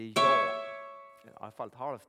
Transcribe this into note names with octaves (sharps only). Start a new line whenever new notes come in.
C#5 E5 D6